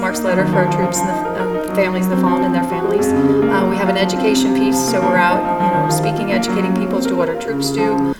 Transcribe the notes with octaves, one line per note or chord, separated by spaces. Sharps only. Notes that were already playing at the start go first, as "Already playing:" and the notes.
Already playing: A#3
D#4
F#3
D#3
F3
F3
F3
F3
D#4
A#4
A#4
D#4
F#3
F#3
F#3
C4
F3
C4
F3
F#4
G#3
F2
C#3
G#3
A#3
F#3
F#3
F4
F3
C4
C3
C3
F3
F3
A#3
F3
F3
D#4
F3
F3
D#3
F4
F4
A#3
A#3
F#3
C#4
A#3
C4
A#4
A#4
F4
C#3
C#3
F3
C#3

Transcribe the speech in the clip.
Marc's letter for our troops and the um, families of the fallen and their families. Uh, we have an education piece, so we're out, you know, speaking, educating people as to what our troops do,